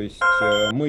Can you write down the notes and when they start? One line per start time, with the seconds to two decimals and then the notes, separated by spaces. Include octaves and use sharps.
0.21 C5 F5 F6
0.41 C5 F5
0.52 G7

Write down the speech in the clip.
есть э, мы